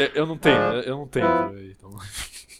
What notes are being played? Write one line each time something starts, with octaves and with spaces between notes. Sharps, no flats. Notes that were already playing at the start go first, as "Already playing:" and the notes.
D3 F3 G#3 D4 G#4
F3 B3 E4 B4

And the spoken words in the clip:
eu- não tenho, eu, eu não tenho? Então,